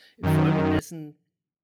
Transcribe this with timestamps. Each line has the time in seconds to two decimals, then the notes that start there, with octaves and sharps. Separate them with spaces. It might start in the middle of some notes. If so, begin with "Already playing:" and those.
0.23 F#2 D#3